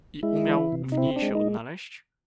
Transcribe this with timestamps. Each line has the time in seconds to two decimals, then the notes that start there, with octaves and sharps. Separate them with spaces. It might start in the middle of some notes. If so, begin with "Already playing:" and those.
0.23 G#3 E4
0.48 E3
0.72 C3
0.92 D#4
0.97 C4 E4
1.16 D4
1.22 G#3
1.35 D#4